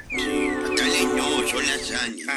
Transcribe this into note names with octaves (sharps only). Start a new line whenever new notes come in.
C4 D4 F#4 A4